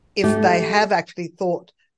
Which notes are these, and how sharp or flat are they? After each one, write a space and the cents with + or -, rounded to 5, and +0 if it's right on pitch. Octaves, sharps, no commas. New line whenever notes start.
A3 -20 G4 -30